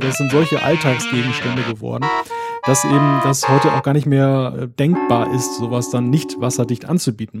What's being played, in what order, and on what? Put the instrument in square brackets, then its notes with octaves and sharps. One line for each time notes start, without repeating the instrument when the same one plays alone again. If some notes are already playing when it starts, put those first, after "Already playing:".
[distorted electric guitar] D#2
E5
G#2
C#5
D#4
D#3
D#3
A#3
D3
D3
F#2
C2
[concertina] E4 F#4 A#4 E5 A#5 B5
A#4
D5 G#5 B5
E4 F4 D#5
G#4 A#4 C5 C#5 G#5 A5
[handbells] C#4 D4 F#4 A5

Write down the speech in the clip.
das sind solche Alltagsgegenstände geworden, dass eben das heute auch gar nicht mehr äh, denkbar ist, sowas dann nicht wasserdicht anzubieten.